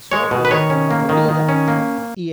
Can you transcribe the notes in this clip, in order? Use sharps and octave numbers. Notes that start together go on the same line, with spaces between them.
G#3 C#5
B2
B4
D#3 C#5
C#4
A#3
D#3
D#3
C#4
A#3